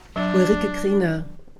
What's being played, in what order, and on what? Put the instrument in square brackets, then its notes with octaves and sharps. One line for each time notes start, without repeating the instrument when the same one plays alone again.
[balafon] F#3 [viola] D4